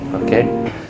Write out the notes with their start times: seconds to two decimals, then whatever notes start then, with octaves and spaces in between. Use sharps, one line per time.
0.01 C#3
0.20 G3 A#3 F4
0.40 C#3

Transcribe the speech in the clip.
Okay?